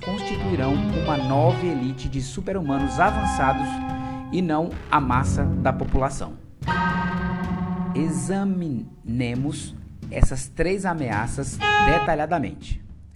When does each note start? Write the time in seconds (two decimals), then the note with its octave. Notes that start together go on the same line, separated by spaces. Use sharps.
0.03 B4
0.20 G4
0.40 G2
0.62 G4
0.74 G#3
0.93 C5
1.06 D5
1.20 G#5
1.33 B2
1.49 F#4
2.67 C4 G#5
4.96 F#1 F#2 E3
6.68 F3 F#3 A#5 D#6 G6
11.60 G#4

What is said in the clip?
constituirão uma nova elite de super-humanos avançados e não a massa da população. Examinemos essas três ameaças detalhadamente.